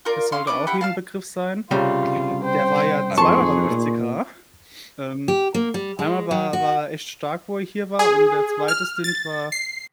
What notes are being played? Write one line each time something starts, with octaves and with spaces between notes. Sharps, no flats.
F4 A#4 D5
C#4 F5 C6
C#4 D4 B4 D6
E4 G4 F#5 B5
F5 A5 F6
C2 C#3 G3 F4
C5 G5
F2 D#4 G#4 A5 C6 C#6
A#2
G4
A#3
G3
G#3
F#3
F#4
G#4
F6
A6
C7